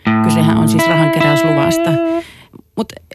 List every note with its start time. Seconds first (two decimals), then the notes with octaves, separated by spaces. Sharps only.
0.07 A2
0.79 E4
1.21 E4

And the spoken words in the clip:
Kysehän on siis rahankeräysluvasta. Mutta